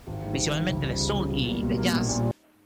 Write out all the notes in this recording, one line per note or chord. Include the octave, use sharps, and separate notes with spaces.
G#1
G#2 D#3 G3
G#1
G#2 D#3 G3
C#2
C#3 G3
C#2
C#3 G3
B1
B2 G3 A#3
B1
B2 G3 A#3
A#1
A#2 G3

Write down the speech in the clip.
principalmente de soul y de jazz,